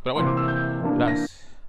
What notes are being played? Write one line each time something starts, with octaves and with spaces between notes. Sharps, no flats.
C3 E3 A#3 C6
D6
E6
G6
E3 A#3 D4
A#6